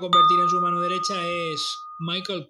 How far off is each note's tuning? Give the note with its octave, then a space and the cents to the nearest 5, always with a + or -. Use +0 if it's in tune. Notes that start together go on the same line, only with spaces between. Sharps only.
D#6 -20